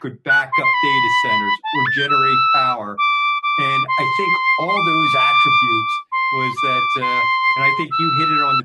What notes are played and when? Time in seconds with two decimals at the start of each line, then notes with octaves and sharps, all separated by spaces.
0.29 F#6
0.52 C6
0.62 C6
0.73 B5
1.63 A5
1.74 B5
1.86 A6
1.97 G6
2.08 E6
2.97 D6
3.42 D6
3.88 C6
4.67 C6
4.76 D6
6.11 C6
6.56 D6
7.01 C6
7.91 E6